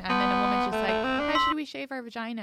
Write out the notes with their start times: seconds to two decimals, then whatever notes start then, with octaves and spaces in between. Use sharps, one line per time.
0.09 B3 A5 C6 G6
0.72 A3
0.88 A3
1.04 C4
1.20 D4
1.35 C6 E6 B6 F#7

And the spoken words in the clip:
And then a woman's just like, how should we shave our vagina?